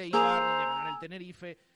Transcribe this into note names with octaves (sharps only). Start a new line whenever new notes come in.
A#3 G#4 C5 G#5 A#5 E6